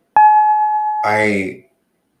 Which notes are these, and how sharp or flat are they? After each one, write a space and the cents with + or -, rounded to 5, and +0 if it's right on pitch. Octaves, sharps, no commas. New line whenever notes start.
G#5 +40